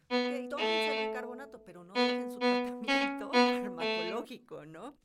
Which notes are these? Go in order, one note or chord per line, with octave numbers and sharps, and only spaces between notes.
B3
A3
B3
B3
C#4
B3
A3